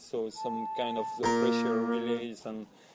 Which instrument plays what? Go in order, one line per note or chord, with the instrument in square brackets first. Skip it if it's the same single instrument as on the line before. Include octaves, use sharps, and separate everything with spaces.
[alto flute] A5
[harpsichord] A#2 A#4 [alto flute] A#3